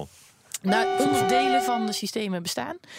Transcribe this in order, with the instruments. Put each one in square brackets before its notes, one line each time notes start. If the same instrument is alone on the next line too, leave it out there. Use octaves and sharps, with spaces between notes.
[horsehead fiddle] G4 F#5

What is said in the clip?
al. Nou, onderdelen van de systemen bestaan.